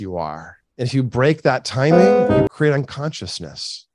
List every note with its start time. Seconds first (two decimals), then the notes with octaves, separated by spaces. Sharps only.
1.91 G#3 B3 C5 F5
2.29 C2 D#4 D#5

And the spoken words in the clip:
you are. And if you break that timing, you create unconsciousness.